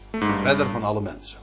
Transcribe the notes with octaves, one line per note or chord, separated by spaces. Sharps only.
A3
G#2
G2